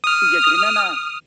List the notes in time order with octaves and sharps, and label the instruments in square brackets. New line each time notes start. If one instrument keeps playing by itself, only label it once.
[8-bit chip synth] D#6 F6